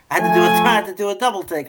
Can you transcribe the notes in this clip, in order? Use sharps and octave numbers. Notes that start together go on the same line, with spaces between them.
F3 A3 G#5